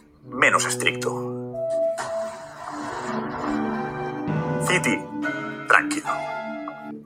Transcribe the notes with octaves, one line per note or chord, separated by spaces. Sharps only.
B2
E5
B2
G5
F2 A#2 D#3 G#3 B3 D4 B4
C#3 D#4 D#5 E6 F#6 C7
E5 F5 G#5 A5